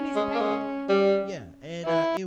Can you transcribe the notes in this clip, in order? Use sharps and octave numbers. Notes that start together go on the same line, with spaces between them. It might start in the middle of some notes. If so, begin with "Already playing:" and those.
Already playing: C#4
G#3
A#3
G#3
G3
E3 E4